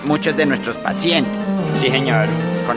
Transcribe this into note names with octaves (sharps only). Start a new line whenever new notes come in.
G3
G#3
G3
G3
G3
G#3
G3
D#3
D3
D#3
E3
F3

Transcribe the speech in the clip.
muchos de nuestros pacientes Sí, señor. con